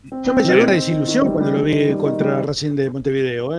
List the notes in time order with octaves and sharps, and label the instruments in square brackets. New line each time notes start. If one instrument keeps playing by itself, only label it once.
[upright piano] C4
C4
D#3
D#3
C4
D#3
D#3
G3
G3
G3
D#3
G3
D#3
G3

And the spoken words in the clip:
Yo me llevé una desilusión cuando lo vi contra Racing de Montevideo.